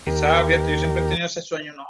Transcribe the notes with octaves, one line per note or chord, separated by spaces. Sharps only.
D#2 G4 A#4